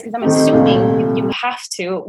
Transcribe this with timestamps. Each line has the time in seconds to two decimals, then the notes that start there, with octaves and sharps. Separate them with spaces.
0.22 D#3 A3 C4 D#4 G4
0.53 C2 A#2 A3